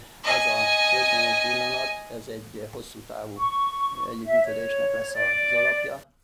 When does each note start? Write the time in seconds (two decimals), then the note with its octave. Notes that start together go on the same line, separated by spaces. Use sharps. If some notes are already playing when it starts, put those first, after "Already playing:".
0.24 D#5 G#5
3.38 C#6
4.24 E5
4.45 C#5
5.11 D5